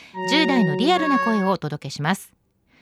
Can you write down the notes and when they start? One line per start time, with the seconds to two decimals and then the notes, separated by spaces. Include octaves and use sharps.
0.16 F#3 A#5
0.95 C#5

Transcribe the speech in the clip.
10代のリアルな声をお届けします。